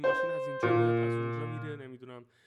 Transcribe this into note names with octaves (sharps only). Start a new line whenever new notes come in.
C5
A#2